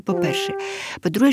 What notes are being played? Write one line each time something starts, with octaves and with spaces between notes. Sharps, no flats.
F3 G4
F4
G4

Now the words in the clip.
по-перше. По-друге,